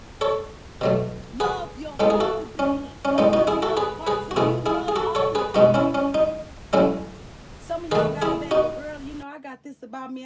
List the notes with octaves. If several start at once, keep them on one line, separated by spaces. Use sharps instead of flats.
A4 C#5
B2 F#3 A3
G#4 B4
A2 G#3 B3 A4
G#4
F#4 A4
C#4
C#4
A2 G#3 B3 D#4
D#4 F#4
E4 G#4
F#4 A4
G#4 B4
G#4 B4
F#4
B2 A3 E4 G#4
E4 G#4
G#4
F#4 A4
A4 C#5
G#4 B4
B2 G#3 B3 D#4 F#4
C#4 E4
C#4
D#4
A2 F#3 A3 C#4 E4
D#3 A3 G#4 B4
E4 G#4
D#4 F#4